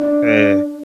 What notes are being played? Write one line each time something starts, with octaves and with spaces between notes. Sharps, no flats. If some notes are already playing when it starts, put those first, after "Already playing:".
Already playing: D4